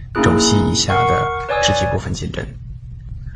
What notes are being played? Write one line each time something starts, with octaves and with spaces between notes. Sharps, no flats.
A#3 C#4 D#4 E4 G#4 F#6
A#4 F#5 C#6
B4 C#5 D5 G#5 D#6 E6